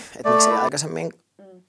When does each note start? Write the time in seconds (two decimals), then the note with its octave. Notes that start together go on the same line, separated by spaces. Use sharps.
0.25 A3 D5
0.51 E4